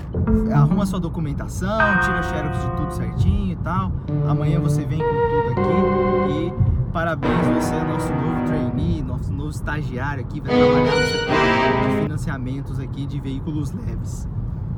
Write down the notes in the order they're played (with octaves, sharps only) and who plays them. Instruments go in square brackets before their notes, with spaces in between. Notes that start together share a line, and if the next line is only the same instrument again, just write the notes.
[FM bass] E2
A3
D3
F#3
[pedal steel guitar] F3 F#4 A#5 D#6 G6
[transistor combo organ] D3
A#4
G2 F#4 C5
[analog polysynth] E2 B2 D#3
[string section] D#3 G#3 B3
A#4 F#6
A#3 C4 D#4 E4 G4
C3 G#3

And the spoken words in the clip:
arruma sua documentação, tira xerox de tudo certinho e tal. Amanhã você vem com tudo aqui e parabéns, você é nosso novo trainee, nosso novo estagiário aqui, vai trabalhar no setor de financiamentos aqui de veículos leves.